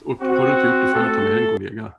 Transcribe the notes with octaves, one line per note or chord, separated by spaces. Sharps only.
C4 F#4
A3 A4